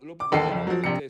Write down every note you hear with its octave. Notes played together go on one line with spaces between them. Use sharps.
D6
A1 D#2 A4 C7
F#1 F2
F3 F#3
A#1 C3 C#7